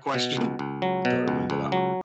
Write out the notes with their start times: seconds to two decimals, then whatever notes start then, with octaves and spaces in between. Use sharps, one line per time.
0.14 B2
0.37 C#2
0.59 C#2
0.82 F#3
1.05 B2
1.28 C#2
1.50 C#2
1.72 F#3